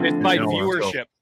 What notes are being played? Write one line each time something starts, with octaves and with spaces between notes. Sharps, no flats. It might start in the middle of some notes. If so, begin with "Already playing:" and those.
Already playing: D3 F3 A3 C4